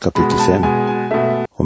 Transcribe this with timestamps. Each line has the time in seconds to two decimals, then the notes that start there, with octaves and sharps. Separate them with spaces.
0.15 B2 G#3 B5
0.31 B5
0.39 A5
0.63 B2 G#3 G#5
0.87 G#5
1.11 B2 A3 E5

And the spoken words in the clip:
kapittel fem, og